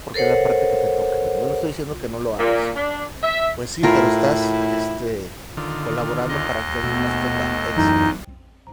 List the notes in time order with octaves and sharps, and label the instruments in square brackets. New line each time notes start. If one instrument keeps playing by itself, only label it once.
[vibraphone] A4 A#4 C5 C#5 F#5
[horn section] A#2
D4
E5
[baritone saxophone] A2 [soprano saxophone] E4 [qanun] F4 A#4
[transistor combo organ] D3 D#3 F4
[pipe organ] D#2 D#5
[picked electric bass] B2 [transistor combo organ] A3
[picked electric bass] F#2 E3 [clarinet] D#4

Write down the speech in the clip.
porque es la parte que te toca. Yo no estoy diciendo que no lo hagas. Pues sí, pero estás este, colaborando para que alguien más tenga éxito.